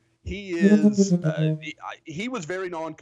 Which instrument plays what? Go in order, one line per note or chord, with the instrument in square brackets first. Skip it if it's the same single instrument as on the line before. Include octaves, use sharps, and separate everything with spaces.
[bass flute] G3
G#3
G#3
G3
F3
D#3
D#3